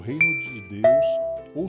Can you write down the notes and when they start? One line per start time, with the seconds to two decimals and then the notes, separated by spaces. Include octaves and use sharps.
0.21 D7
0.84 E5